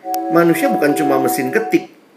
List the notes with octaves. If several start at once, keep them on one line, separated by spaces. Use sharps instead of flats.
E4 G4 C#5 F#5